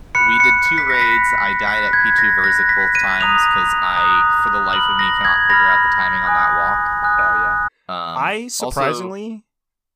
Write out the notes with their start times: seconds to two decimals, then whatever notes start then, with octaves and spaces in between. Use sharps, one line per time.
0.15 B5 F#6 C#7
0.40 C#7
0.66 C#7
0.78 B6
0.90 B5 F#6 A#6
1.02 B6
1.67 B5 F#6 B6
1.93 G#6
2.18 A#6
2.44 B5 F#6 A#6
2.69 B6
2.95 D#7
3.21 A#5 D#6 F#6 F7
3.97 A#5 D#6 F#6
4.73 B5 F6 F#7
4.99 A#6
5.25 G#6
5.50 B5 F6 A#6
6.26 G#5 D#6 F#6
7.03 G#5 D#6 F#6